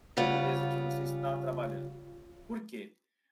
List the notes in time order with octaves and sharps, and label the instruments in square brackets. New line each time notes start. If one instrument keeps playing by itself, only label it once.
[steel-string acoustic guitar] C#3 G3 F4 F#5